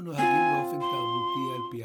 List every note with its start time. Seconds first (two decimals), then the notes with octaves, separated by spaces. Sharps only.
0.18 C4 F4 G#5
0.81 C6